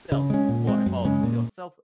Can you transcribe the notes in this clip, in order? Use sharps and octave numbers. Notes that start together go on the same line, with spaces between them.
C#3
G#3 C#4
A#2
G#3 C4
F#2
C#3 G#3 C#4
A#2